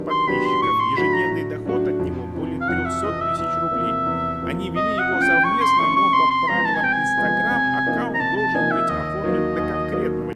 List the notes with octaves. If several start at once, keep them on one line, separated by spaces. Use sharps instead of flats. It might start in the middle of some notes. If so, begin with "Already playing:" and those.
Already playing: D#3 F#3 B3 D4 G4
C6
F#3 B3 D4 G4 B5
C6
A2 C#6
C6
F#3 A3 D4 F#4 B5
A#5
A2
F#3 A3 D4 F#4
F2
C3 E3
F5
F2 F#5
E5
C3 E3 D#5
E5
E2 E5
C3 F3 A#3
E2
C3 F3 A#3
C3 D#5
F#5
F3 A3 C#4 F4
G5
C3 C#6
C6
F3 A3 C#4 F4 C#6
C#6
C3 C6
C6
F3 G#3 B3 A#5
A5
G#5
C3 G5
G#5
F3 G#3 B3
C3
F3 A#3 D#4
A#5
C3 A5
A5
F3 A#3 D#4 G#5
E5
D#2 D#5
D#3 F#3 A#3
D#2
D#3 F#3 A#3